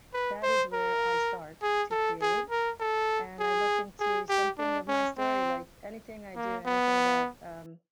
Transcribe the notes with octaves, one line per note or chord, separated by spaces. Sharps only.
B4
C5
A#4
G#4
A4
G#4
A#4
A4
G#4
G#4
G4
D4
C#4
C4
A#3
B3